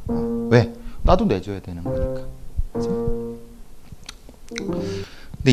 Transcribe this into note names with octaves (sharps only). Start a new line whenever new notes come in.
A#2 A#3
C3 C4
A#2 A#3
A#3
G3
F3
G2 G3